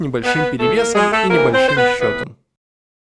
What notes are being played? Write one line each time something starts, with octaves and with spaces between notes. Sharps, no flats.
B3 B4
A2 E3 A3 A4
A#3 A#4
G#3 G#4
A3 A4
D2 C3 E3 A#3 A#4
C4 C5
C5
B3 B4
C3 E3 B3 B4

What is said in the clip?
небольшим перевесом и небольшим счетом.